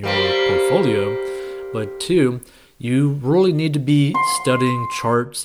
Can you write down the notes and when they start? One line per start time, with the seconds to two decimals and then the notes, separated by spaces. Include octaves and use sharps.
0.03 G3 A#3 C4
4.14 C6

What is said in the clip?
your portfolio, but two, you really need to be studying charts